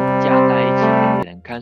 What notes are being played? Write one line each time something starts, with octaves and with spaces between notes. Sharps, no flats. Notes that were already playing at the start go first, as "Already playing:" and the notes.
Already playing: C3 G3
C4
A3